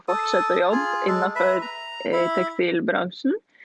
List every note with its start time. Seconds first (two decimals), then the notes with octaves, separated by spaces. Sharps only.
0.08 A4 D#6
0.72 F4 G#4
1.07 G#3 A4
1.35 B4 E5
1.62 A#5
2.13 E4 B5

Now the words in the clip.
å fortsette å jobbe innenfor eh, tekstilbransjen.